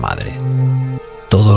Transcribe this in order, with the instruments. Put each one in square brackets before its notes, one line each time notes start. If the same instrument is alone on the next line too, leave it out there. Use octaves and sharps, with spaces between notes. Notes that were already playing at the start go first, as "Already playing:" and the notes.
[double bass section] C3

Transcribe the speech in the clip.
madre. Todo